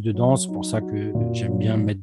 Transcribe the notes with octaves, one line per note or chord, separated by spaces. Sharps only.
F#3
D#4
F#4
A#2
F#3